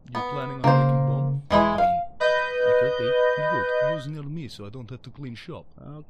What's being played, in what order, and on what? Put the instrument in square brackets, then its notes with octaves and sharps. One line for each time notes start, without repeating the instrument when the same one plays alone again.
[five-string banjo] B3
[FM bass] C#3 [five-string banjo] A#3 C5
[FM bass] E1 [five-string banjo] E3 G#3 E4
[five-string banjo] F5
[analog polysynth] B4 D#5 G6